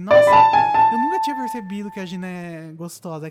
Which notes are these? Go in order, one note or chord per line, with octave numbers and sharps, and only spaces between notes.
D5
B5
A5
G#5
A5